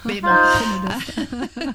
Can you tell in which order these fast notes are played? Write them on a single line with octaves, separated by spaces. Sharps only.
F4 C5 D#4